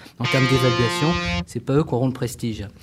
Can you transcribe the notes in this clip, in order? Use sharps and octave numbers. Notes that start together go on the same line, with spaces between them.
F3